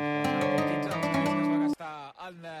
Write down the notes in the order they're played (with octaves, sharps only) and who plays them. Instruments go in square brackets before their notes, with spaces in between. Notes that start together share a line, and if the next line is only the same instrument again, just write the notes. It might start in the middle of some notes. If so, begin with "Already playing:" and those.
Already playing: [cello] D3
[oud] C4
C#4
D#4
[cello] E3 [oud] D#4
[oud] D4
C#4
D4